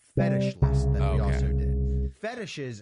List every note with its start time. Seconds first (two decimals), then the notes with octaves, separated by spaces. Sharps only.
0.17 C3 G3
0.61 C2 C#3